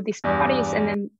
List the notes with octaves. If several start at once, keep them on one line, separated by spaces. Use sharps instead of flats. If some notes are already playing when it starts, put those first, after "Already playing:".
E2 G2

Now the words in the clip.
these parties and then